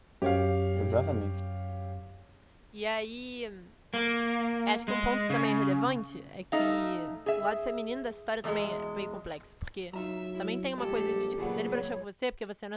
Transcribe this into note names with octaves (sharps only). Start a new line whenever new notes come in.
F#2 G4 C#5 F5
A#3
G#3
C#3
A3 D#4 F5
G#4 E5
E2 B2 G#3
F#3 D#4 F4 E5 A#5
E4
A#1 G3 G#3 G4 A4
A#2 C#3 F#3 G3 B3 G#4 F#5
C#5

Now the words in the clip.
Exatamente. E aí, acho que um ponto que também é relevante é que o lado feminino dessa história também é meio complexo, porque também tem uma coisa de tipo, se ele broxou com você é porque você não